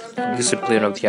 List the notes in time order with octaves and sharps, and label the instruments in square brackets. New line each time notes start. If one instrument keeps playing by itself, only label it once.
[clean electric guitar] B3
B2
G3
G4
G3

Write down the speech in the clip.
to discipline of the